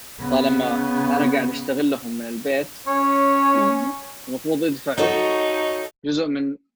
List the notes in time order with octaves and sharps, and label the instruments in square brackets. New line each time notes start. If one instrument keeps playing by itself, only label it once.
[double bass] C#3 B3
[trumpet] C#4 [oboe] C#5
[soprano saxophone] D#4 [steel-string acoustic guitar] F#4 A4 C#5